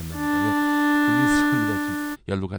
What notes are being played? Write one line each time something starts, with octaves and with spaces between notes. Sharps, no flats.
D4